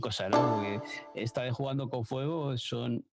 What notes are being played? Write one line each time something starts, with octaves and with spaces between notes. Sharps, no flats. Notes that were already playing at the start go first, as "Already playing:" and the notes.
D4 E4 A4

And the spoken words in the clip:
cosa, ¿no? Porque esta de jugando con fuego son